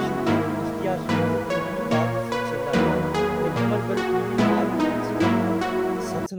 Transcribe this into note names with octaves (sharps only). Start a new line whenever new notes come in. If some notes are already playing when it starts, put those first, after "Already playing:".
Already playing: F#2 C#3 G#3 B3 E4 F#4
G#2 D#3 A#3 E4
G#2 E3 A#3 B4
C#5
A#2 A#3 C#5
B4
E2 D#3 F#3 A#3 B4
G#4
A#2 A#3
F#4
A#2 G#3 B3 E4
D#4
G#2 F#3 A#3 E4
F#4